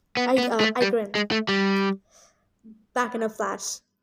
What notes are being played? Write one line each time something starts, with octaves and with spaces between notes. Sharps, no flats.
B3
B3
A3
G3
G#3
A3
G3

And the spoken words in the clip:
I uh, I grinned. Back in a flash.